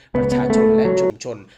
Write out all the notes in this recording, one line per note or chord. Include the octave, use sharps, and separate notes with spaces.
C#2 C#3 B3
B3
A3
F#3